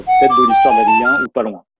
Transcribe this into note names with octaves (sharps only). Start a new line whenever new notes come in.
F#5
D6
G5
G#5
A5
F6